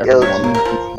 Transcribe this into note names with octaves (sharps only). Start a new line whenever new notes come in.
C3 C#5
A#3
A#4
F3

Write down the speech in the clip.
everyone. LGBT.